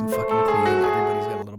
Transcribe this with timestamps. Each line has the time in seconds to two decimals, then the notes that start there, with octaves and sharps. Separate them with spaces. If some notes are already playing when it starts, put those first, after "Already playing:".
Already playing: A3
0.12 C5
0.31 A4
0.48 G#4
0.66 F#4
0.84 G#4